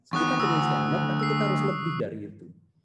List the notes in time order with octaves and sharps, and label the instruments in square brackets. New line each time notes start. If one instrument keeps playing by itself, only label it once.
[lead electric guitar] E2 D#3 [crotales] C#6 D#6 F#6
[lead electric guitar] D2 [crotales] E6
[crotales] E6 C7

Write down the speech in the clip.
kita ingin selamat, tapi kita harus lebih dari itu